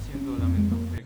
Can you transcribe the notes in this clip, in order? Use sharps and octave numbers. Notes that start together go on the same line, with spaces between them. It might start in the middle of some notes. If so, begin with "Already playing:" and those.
Already playing: G1
C#4
F2 C4
G#3
A#3